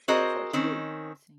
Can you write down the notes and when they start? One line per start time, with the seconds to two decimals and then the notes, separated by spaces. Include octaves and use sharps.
0.08 C4 F#4 G#4 A#4 C5 D#5
0.53 D#3 C4 C#4